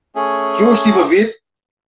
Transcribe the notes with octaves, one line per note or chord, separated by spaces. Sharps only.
A3 C#4 G#4